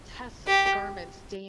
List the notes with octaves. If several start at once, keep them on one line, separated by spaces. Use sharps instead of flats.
G4